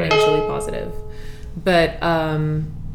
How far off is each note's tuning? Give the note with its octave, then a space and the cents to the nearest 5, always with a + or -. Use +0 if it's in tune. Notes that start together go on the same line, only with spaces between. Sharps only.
G#4 +45 D#5 +25